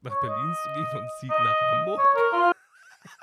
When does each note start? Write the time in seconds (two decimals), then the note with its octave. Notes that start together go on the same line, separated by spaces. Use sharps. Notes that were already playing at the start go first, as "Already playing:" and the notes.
0.10 C#5
0.28 D#5
1.30 D#5
1.98 C#5
2.16 A#4
2.33 F4